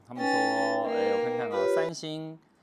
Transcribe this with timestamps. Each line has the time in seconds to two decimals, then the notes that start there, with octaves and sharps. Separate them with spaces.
0.17 C#4 D#4 B4 G5 A6
0.85 A#3
1.52 F4 G4 B4 C#5